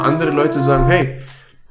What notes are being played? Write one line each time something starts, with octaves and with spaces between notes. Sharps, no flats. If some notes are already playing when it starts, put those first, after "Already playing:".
Already playing: E4
F#4
E4
F4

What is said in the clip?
andere Leute, die sagen, hey,